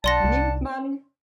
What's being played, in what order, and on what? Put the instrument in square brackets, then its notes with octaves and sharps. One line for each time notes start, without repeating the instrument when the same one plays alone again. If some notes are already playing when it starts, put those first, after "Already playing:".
[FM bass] B1 [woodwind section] D4 F#5 A5 [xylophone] D5 C6 A#6
[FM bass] C2